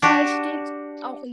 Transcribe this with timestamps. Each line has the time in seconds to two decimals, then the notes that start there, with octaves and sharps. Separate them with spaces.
0.02 D4 F#4 G4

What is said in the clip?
Fall steht auch in